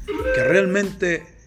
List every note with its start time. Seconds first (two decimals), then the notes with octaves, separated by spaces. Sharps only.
0.07 G#4
0.12 D#4
0.18 A4
0.23 C5